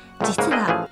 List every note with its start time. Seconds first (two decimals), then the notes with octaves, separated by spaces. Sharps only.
0.21 C#2 A#2 A3
0.38 G#2 C#3 G#3 A#3
0.51 A#3 C4 D4 E4 G#4 D#5
0.67 A1 E3 F3 A3 G#4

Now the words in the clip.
実は